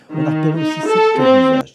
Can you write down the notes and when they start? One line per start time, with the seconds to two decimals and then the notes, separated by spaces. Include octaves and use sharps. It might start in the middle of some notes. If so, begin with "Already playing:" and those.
0.12 D#3
0.57 D#4
0.88 A4
1.21 C4